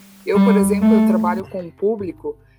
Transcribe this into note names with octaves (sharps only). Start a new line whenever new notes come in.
G3
A3